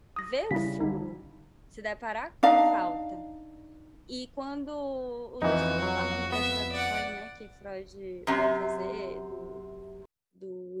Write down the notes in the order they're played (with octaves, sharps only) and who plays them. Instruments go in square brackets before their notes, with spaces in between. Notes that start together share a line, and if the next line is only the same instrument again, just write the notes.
[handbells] D#6 A#6
[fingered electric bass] C#3 G3 [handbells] E4 B6
[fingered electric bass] B1 D3 G3 [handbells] D#4
[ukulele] D4 D#4 F5
[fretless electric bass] F2 [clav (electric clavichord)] E3 D#4 [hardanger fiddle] F#4
[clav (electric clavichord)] F#3
[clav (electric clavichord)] B3 [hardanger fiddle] E5
[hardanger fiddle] D5 F#5
[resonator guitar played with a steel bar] F#2 C3